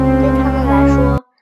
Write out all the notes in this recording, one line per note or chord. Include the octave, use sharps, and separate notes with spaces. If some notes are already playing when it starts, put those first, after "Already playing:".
Already playing: C#2 C#3 C4
C#4